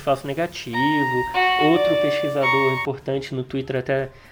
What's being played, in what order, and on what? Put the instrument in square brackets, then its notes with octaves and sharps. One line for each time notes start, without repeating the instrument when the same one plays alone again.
[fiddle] A#5
F#4
D5
A#5 C#6